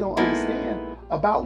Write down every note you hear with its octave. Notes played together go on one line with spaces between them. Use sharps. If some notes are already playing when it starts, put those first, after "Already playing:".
G#3 A#3 B3 D#4 E4 A4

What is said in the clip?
don't understand about